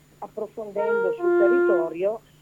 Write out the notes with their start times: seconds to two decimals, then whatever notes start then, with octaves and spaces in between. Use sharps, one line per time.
0.78 A#4
1.19 F4